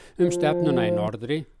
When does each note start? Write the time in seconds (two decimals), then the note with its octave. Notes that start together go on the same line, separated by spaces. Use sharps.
0.21 F3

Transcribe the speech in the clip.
um stefnuna í norðri